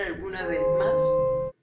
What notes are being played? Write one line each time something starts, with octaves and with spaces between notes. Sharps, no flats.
F2
G#4 C5
D#3
D#3
C2